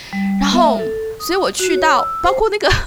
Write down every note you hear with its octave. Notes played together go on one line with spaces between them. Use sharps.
G3
E5
A4
D#6
F#4
C#5
E6
C5